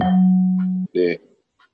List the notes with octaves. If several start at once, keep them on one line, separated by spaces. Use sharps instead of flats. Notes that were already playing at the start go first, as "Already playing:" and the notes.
F#3